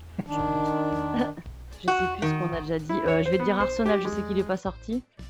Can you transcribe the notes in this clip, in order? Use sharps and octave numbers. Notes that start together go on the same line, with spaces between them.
D#3 D4
F#4
D#3
E4
C#5
C5
B3
C5
G4
G#3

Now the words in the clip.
J'ai un doute. Je sais plus ce qu'on a déjà dit. Euh, je vais te dire Arsenal, je sais qu'il est pas sorti.